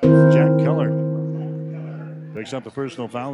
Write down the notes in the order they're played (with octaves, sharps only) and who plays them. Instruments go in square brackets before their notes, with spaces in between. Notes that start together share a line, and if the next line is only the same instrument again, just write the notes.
[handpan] D#3 C4 E4 A#4 C5